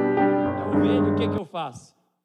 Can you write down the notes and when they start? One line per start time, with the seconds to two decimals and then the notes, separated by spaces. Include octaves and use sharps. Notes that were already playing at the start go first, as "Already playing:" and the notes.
Already playing: B2 G3 D4 G4
0.17 G3 D4 G4
0.45 G1
0.72 G2 D#3 G#3 D4
0.99 G1